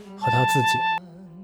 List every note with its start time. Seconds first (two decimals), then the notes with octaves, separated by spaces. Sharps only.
0.22 A5